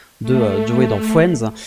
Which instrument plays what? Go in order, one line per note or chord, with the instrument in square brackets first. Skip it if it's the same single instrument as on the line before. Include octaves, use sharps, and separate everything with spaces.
[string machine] A3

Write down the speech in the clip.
de euh, Joey dans Friends.